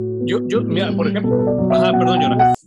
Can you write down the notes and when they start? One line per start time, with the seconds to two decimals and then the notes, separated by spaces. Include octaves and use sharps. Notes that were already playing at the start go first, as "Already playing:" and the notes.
Already playing: A2 F#4
0.20 B3
0.55 A2
0.89 G3
1.24 B2 A4
1.31 B4
1.39 A4
1.47 D5
1.58 F#3
1.70 E5
1.92 B2 F#5
2.05 F#5
2.17 G5
2.27 B2
2.39 F#5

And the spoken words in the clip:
Yo, yo, mira, por ejemplo, ajá, perdón, Jonas.